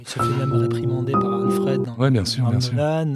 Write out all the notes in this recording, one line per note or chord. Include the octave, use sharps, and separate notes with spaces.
A#2 E6
A#2
A#2
G3 D#6
G3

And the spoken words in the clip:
Il se fait même réprimander par Alfred dans, ouais, bien sûr, bien Nolan.